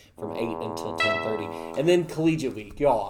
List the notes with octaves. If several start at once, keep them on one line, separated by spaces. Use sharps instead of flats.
E2
E5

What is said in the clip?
from 8 until 10:30, and then Collegiate Week, y'all.